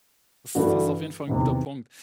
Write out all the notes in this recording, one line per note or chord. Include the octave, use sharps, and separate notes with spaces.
G2 E3 A3 D4 F#4
E2 C3 D#3